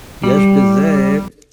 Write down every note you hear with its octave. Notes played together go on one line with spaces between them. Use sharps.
G3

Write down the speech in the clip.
יש בזה,